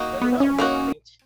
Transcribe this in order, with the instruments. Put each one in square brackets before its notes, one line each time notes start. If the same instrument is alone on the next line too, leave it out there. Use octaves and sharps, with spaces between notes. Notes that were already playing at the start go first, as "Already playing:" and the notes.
Already playing: [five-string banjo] A#3 D#4 F#4
[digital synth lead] B3
C#4
[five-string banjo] A#3 D#4 F#4